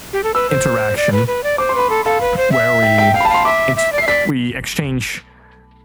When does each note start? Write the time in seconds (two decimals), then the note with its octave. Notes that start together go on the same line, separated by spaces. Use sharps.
0.13 G4
0.24 A4
0.34 B4 E6
0.50 C5
0.97 D5
1.12 B4
1.27 B4
1.44 D5
1.58 C5 D6
1.69 C6
1.75 B4 B5
1.90 A4
2.05 A4 F5
2.21 B4
2.37 C5
2.52 E5
2.83 G5
2.98 G5
3.14 F5 G5
3.20 B5
3.25 A5
3.30 F5 C6
3.45 E5 D6
3.76 E5
3.92 D5
3.98 E5 C7
4.07 D5 B6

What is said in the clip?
interaction where we we exchange